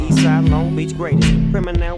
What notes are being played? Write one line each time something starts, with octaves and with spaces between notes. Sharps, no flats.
D#3 G3 C4
C3 E3 A3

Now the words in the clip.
East Side Long Beach greatest. Mm. Criminal